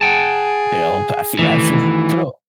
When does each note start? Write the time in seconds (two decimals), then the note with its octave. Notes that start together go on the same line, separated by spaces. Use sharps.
0.01 G#4 F#5 G5 A5
1.39 D#3 E3 A3 D#4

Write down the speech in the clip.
Pero al final sufro.